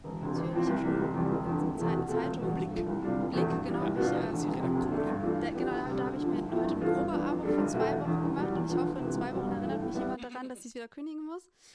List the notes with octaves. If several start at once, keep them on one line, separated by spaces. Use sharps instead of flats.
E1
D2 C3
A1
A2 F3 C4
C2
C3 E3 G3 B3
F1
E2 C3 G3
F1
E2 D3
F1
E2 C3 E3 A3
B2
A3 C4 F4 A4
E1
E2 B2 G3
G2
F3 A3
C2
C3 G3 D4 F4
F1
E2 B2 A3
G2
E3 G3
C2
B2 B3 D4 F4
E1
E2 D3
F1
F2 C3
D2
D3 A3 D4
G2
E3 A3 D4 F4
A2
F3 B3 D4 G4
D2
C3 G3
D2
D3
F3
B1
A2 F3 A3 E4
G2
E3 B3 F4 A4
G2
E3 B3 D4
F2
D3 G3 D4 A4
B1
B2 A3 E4 A4
E1
E2 D3
C2
B2 G3
E2
D3 F3 B3 F4
D2
C3 E3 B3
B1
B2 G3
G2
E3 A3
A2
G3 B3 E4